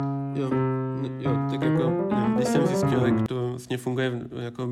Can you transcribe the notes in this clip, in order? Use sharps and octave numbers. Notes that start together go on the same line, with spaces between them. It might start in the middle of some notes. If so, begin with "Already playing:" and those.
Already playing: C#3
C3
C#3
D#3
E3
F3
G3
G#3
A3
B3
A#3
E3
F#3
G3
C#3
B2
A#2
A2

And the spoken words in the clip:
Jo, no, jo, tak jako, no, když jsem zjistil, jak to vlastně funguje v, jako v